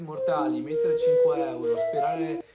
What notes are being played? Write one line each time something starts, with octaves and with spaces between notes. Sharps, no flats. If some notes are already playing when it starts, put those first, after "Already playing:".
C5
D#4
A#4
B4
E4
A#4
E5
F5
E4